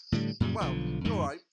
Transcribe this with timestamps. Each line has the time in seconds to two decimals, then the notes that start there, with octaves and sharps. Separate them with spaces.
0.12 A2 D3 G3
0.40 F#2 A#2 C#3 G3
0.61 B1 D3 F3
1.04 F2 G#2 D3 D#3